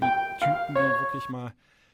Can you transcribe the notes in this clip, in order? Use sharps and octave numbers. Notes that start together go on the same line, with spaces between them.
G5
F5
C#5